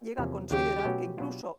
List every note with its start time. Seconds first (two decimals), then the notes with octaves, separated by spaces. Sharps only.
0.18 E2 C3 F3 A#3 C#4
0.51 D#2 C#3 F#3 G4
0.85 B2 F#3 A3 C#4 F#4
1.18 B2 F#3 B3 D4 F4